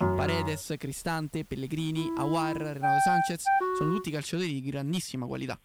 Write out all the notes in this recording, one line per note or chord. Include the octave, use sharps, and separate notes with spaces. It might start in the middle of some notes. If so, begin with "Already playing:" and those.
F#2
E4
G5
G5
F#4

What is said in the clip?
Paredes, Cristante, Pellegrini, Awar, Renato Sanchez sono tutti calciatori di grandissima qualità.